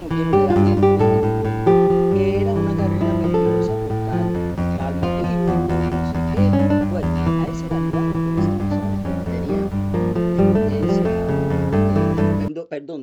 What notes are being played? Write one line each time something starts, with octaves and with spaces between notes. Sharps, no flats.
E3
G2 G4
F4
G2
F4
G2
G4
A2 A4
A2
A2
F3 G4
F3
G2
G2
E3
G2
F3 E4
F3
A4
A2
A2
A2
F3
F2
F2
F2
F3 F4
F3
E2
E2
E2
E2
G2
C#4
G2
D4
G2
E2
E3
E3
E3
E3
E3
G2 F4
G2
D4
G2
F2 C#4
F2 A3
F2 G3
G2
F3 A#3
F3 A3
G2 G3
A3
G2
A3
F3
G3
F2 A3
C#3
F2
G2 A3
E3 A3
G2 A3